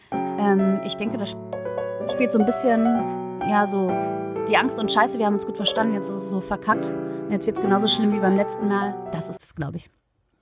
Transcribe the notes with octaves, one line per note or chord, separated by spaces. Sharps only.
C#3 F#3 G5
E5
A2 F#3
C#5
B4
C#5
B2 G3 D5
C#5
D5
F#5
E5
D5
E5
F#5
B2 F#3 G5
G5
A2 E3 G3 G5
A4
C#3 G3 G4
A4
D5
C#5
C#3 E3 G3 B4
C#3 E3 G3
F#4
B2 G3 G4
A4
G4
A4
B2 F#3 G4
F#5
E5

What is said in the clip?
Ähm, ich denke, das sp- spielt so ein bisschen, ja, so die Angst und Scheiße, wir haben uns gut verstanden, jetzt ist es so verkackt. Und jetzt wird es genauso Ja, schlimm ich wie beim weiß. letzten Mal. Das ist es, glaube ich.